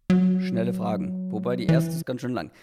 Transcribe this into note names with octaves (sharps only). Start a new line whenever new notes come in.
F#3
E3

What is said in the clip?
schnelle Fragen. Wobei die erste ist ganz schön lang.